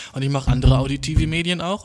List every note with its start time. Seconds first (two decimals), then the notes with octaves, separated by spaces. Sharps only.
0.47 C3
0.65 C3
1.16 A#2